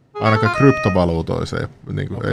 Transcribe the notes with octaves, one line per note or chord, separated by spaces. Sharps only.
G#4
C#5
A4
F4
D#5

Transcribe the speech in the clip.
ainakaan kryptovaluutoiseen niin kuin okay.